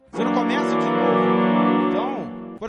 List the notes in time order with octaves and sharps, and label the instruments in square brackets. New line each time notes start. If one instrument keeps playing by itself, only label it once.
[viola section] E3 F#3 A#3 D4 E4